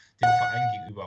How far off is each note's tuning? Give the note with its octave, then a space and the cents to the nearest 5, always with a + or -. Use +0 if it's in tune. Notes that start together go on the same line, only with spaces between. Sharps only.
F#5 -30